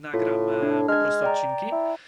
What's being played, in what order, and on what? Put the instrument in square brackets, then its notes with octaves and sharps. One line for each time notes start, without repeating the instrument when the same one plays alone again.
[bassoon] A2 [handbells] F4
[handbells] D4
[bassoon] G#3 [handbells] F6 G#6
[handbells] D5 G5 A#5
[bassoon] E4